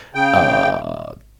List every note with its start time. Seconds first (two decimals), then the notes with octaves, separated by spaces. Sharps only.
0.15 C#3 G5